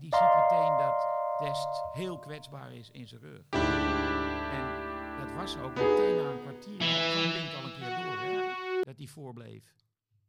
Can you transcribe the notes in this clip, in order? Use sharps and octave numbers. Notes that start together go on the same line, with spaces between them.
D5 D#5 F5 A#5 C6
D2 G#2 D4 E4 G4
B3 D#4 G#4 B4
E3
F#4